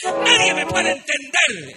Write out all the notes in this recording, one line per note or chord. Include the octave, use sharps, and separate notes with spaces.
A2 E3 G#3 F#4 A4
G#4 B4
F#2 D#3 F#3 F#4 A4
A2 F#3 E4 G#4
A3 C#4
B3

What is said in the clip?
nadie me puede entender.